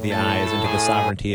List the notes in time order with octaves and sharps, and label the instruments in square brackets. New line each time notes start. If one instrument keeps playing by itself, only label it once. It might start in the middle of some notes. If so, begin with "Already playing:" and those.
Already playing: [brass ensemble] A2
[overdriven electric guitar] A4
A4
A4
G#4